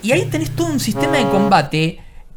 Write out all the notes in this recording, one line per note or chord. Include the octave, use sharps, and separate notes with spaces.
A#2 D3
C#3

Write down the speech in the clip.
Y ahí tenés todo un sistema de combate